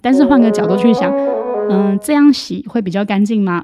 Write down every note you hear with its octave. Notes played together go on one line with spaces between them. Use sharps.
F#3
G#3
B3
C#4
B3
A3
B3
G#3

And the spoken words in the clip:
但是换个角度去想。”嗯，这样洗会比较干净吗？